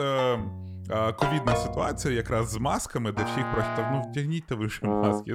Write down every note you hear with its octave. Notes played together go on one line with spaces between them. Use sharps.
A5
F#2
G3 C#4 E4 F5
A#1 F#2 A#3 B3 F4 D#5 C#6
A#2 G#3 G5
E5 G#5
G#2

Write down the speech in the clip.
Е, е, Ковідна ситуація якраз з масками, де всіх просто ну вдягніть ви вже маски.